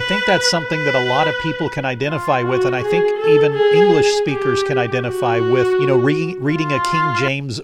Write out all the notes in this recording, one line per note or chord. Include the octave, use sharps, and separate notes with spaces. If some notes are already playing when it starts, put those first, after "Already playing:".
Already playing: B4
B4
F4
F#4
G#4
A4
G#4
G4
F#4
F4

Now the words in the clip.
think that's something that a lot of people can identify with and I think even English speakers can identify with, you know, re- reading a King James